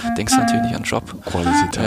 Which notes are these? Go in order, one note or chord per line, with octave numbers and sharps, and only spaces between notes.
A#3
C4
A#3
C4
D4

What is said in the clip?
denkst du natürlich nicht an Job. Quality Time.